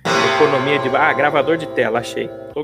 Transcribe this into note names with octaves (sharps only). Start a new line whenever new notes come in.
A2 C3 A#3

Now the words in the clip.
Economia de. Ah, gravador de tela, achei. Tô